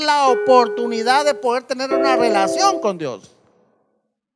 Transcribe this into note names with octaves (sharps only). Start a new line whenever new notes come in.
G#4 F#6
E4 G4 C5 C#5 E5